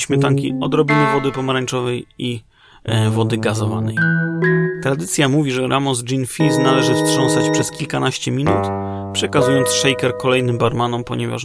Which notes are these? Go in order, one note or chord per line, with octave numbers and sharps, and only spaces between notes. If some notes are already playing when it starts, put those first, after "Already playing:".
C#3
C4
A3 C7
A2
E3 F#6 G6
F#4 G#6 A#6
D#3 D#4 G#4 B4 A#6
G2
B4 D#5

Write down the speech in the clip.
śmietanki, odrobiny wody pomarańczowej i e, wody gazowanej. Tradycja mówi, że Ramos Gin Fizz należy wstrząsać przez kilkanaście minut, przekazując shaker kolejnym barmanom, ponieważ